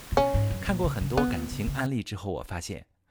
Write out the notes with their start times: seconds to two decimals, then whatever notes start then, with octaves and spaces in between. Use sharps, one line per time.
0.12 A#2
0.17 B2 C#4
0.34 G#2
0.50 F#2
0.67 A#2
0.84 C#3
1.01 C#3
1.17 B2 B3
1.28 B2
1.33 A#2
1.51 C#3
1.67 C#3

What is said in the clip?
看过很多感情案例之后，我发现，